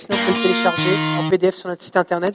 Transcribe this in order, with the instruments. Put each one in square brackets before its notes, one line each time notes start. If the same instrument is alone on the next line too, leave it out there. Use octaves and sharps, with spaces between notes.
[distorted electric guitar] G2 [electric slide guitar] A#3
[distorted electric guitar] F4
[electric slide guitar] D#3